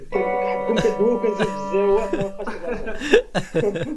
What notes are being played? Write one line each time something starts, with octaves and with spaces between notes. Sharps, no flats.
G3 B4 C#5 F#5